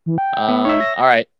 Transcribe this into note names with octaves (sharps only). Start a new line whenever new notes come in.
E3
G5
B3
D#4 C#5 E5
A#6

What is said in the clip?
Um. All right.